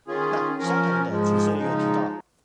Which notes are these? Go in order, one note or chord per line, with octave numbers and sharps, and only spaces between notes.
D#3 C#4 F4 G#4
F3 C#4 A#4
G#2 F3 G#3
C#3 F3 G#3 D#4